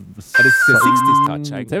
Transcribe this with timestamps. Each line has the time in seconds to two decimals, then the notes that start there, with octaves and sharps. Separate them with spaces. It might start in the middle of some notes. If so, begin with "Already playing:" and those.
0.35 G6
0.57 G6
0.62 F6
0.81 C6